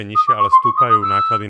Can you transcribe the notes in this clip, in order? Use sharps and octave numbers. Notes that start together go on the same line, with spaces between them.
D#6
D6
C#6
C6
C#6
D#6
D#6
E6